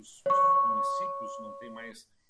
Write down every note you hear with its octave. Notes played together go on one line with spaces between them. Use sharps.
C#5 C#6